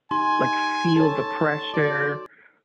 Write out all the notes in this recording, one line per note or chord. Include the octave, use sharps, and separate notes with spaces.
D#4 G4 G#5 C6
A4 C#5 A5
F#4 D5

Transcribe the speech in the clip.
like feel the pressure